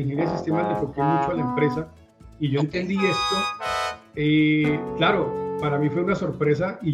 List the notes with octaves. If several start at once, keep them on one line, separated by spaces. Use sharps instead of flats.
F1
G#2
C#3
B3
B4 G#5 C#6 D#6
A4 B4 C5 D#5 E5 F#5
F#2 C#3 B3 A4